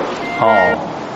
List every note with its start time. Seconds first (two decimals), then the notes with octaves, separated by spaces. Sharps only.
0.19 F5
0.44 A#4